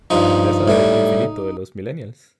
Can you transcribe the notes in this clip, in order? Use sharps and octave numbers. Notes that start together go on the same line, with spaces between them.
G2 F3 D#4
A2 G3